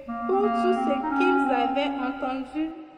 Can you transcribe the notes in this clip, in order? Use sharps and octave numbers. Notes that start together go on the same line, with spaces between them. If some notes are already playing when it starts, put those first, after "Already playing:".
A#3
C4
A#3
C4
D#4
C#4
C4
C#4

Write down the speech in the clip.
pour tout ce qu'ils avaient entendu